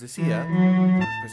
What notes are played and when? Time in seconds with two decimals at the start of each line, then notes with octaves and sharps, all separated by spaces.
0.18 E3
0.53 F#3